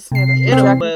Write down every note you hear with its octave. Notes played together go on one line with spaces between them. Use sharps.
C3 C7
C4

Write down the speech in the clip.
senhora. Era uma, uma,